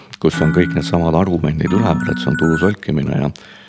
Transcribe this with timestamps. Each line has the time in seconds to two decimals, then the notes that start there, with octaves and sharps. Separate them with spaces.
0.33 E3 C#4 F#6
1.67 F#3 B3 E6
2.00 F#6
2.35 F#6
2.44 E6
2.54 F#6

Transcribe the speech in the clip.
kus on kõik needsamad argumendid üleval, et see on tulu solkimine ja,